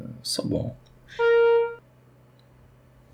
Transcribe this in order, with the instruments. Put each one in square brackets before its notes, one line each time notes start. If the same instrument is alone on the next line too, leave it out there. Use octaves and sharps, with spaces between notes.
[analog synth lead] A#4